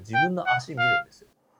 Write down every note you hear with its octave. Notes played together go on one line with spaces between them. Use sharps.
G5
F#5
F5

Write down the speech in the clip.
自分の足見るんですよ。